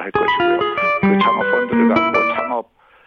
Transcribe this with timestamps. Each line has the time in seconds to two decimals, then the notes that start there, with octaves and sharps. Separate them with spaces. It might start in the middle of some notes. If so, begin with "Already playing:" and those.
0.15 G#4
0.28 B5
0.40 F4
0.61 G#4
0.78 D5
1.03 G3
1.21 C6
1.41 B4
1.73 A#3
1.96 E4
2.14 D5
2.36 E5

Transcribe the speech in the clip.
할 것이고요. 그 창업 펀드를 갖고 창업